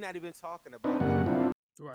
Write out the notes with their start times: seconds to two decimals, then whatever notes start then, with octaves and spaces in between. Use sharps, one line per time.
0.84 C4 D4 D#4 B4
1.00 F#2 C#3 G3 A#3 F#5
1.26 C4 D4 E4 F4